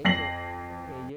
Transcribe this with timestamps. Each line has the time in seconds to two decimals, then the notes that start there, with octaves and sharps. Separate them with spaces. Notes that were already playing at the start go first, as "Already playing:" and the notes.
0.05 F2 A#6 C7 F#7